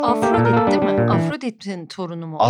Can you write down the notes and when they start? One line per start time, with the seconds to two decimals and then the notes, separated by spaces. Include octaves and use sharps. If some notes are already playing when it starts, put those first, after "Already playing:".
Already playing: D4
0.08 A3
0.22 A#3 G4
0.34 A#2 A4
0.45 A#4
0.53 A#3 A4
0.67 G3 D4
0.82 G3
0.98 A#2
1.13 E3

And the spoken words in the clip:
Afrodit değil mi? Afrodit'in torunu mu oluyor?